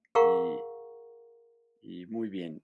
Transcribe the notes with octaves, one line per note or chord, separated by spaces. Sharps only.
G#4 A#4 F5 F#5 A#5 C#6